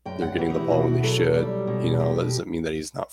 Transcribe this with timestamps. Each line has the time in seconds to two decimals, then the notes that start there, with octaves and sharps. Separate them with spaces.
0.05 F#2 G5
0.22 F#5
0.38 E3 G4
0.50 D#4
0.54 E4
0.70 B2 F#4
1.03 F#3 A4
1.35 G3
1.67 B2
2.00 B2 G4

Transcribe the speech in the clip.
they're getting the ball when they should you know that doesn't mean that he's not